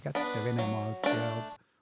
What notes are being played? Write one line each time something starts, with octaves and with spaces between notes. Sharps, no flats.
B3 D4
F#3
A3 D4